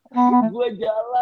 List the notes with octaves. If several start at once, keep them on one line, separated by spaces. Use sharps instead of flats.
B3
B3
A3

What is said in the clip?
gue jalan.